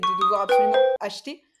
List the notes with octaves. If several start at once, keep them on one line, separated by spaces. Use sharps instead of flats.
C#6
D#6
B4 G5
C5